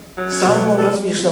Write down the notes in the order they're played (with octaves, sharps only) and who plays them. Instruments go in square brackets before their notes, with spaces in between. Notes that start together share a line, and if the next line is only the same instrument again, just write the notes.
[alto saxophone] F#3
[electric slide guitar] C#4
B2 B3
[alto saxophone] A4